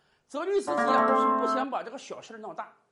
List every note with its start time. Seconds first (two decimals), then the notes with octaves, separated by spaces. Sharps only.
0.67 D3
0.77 A#3
0.88 C4
0.98 A3
1.08 C4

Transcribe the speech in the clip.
泽林斯基啊是不想把这个小事闹大。